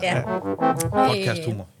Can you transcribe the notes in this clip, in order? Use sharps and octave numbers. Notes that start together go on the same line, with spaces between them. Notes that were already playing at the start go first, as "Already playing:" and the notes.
A#2
F#3 A3
G2
E3 A3 C4
E3
G#3 C4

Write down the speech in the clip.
ja. Podcast humor.